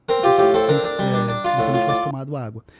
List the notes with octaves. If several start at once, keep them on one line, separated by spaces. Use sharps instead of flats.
C4 A#4
F4 G4
A2 G4
C4 A4
D4 A#4
D4
G3
D4
D4
F4
A2
F4
D5